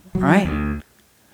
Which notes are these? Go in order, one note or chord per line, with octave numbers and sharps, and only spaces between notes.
F#3
D2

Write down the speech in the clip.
right